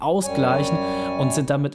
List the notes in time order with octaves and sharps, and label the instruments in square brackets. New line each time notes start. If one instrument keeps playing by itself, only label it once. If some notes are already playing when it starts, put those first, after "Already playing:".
[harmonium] F#2 G3 C#5 G#5